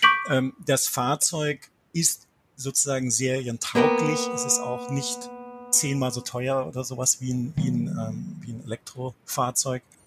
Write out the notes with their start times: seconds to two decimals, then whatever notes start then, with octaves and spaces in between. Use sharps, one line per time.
0.02 C#6 D6 G6 B6 D7 F#7
3.75 A#3 B3 A#4 G5
7.57 D#3 F#3 A#3